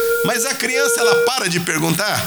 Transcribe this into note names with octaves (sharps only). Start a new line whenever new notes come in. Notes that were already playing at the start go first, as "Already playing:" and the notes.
Already playing: A#4
A#4
A#4